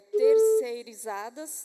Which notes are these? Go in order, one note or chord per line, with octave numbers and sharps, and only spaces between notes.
G#4
A4